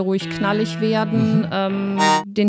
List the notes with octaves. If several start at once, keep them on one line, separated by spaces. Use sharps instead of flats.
E3
B1 F#2
D#3 F#4 A#5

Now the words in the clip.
ruhig knallig werden. Ähm, den